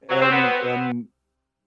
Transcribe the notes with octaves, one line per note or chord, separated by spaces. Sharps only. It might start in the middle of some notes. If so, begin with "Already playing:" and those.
F#3
C4
B3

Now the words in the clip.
and and